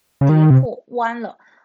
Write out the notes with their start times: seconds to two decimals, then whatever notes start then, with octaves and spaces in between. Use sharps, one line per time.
0.21 C#3
0.29 D#3
0.50 C3